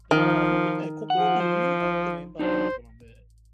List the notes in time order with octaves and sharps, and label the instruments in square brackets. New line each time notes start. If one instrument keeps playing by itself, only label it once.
[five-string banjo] D#3 [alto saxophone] F3
[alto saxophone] F3 [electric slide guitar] F#5
[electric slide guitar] C5
[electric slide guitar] F#3 D4 D#4 [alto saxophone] C5